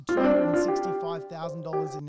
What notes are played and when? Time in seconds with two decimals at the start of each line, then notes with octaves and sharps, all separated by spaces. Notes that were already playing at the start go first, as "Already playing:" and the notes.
0.09 F4
0.17 C4
0.24 D4
0.34 C4
0.44 D4
0.54 F4
0.68 G4
1.43 C5
1.73 G4